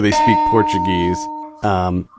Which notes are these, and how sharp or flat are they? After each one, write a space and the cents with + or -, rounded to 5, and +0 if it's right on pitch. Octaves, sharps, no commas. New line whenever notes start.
D#4 -35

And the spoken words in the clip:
they speak Portuguese, um,